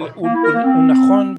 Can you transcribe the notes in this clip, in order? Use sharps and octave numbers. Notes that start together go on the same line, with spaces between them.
A#3
E4
A#4
A#3
C4